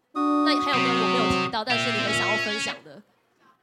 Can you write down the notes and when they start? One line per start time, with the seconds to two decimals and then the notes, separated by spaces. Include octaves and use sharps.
0.16 D4 F#4 D#6
0.74 C3 F#3 C4
1.71 A#2 C4 G4 E5
2.08 C#4